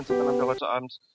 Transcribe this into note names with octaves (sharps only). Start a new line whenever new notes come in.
B3 G4